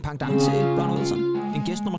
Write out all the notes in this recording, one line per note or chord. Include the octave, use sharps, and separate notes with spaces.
C#3 C4
G#4
F4
G#3
F4
F4
G#3
G#3
G#3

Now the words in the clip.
pangdang til Brian Wilson. En gæst nummer